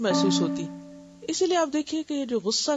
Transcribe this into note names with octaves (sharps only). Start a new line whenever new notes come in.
F3 C#4